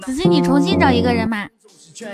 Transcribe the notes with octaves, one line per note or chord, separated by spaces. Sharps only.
F3
F#2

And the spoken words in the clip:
子欣，你重新找一个人嘛。